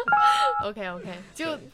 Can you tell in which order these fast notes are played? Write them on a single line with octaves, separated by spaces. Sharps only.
F6 G#5 E6